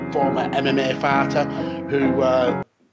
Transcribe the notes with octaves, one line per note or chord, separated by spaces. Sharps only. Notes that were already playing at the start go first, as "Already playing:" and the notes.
Already playing: E2 C3 F#3 C#4 G#4
E2 C3 F#3 C#4 G#4
E2 C#3 G#3
E2 C#3 G#3
F#2 E3 C4
F#2 E3 C4
C#3 F#3 C#4 G#4